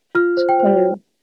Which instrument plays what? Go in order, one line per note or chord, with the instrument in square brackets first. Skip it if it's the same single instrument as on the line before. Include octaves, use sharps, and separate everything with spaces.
[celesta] F4 F6
C5
G5
C5